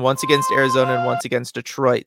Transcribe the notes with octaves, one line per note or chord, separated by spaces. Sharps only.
C5
F5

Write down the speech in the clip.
once against Arizona and once against Detroit.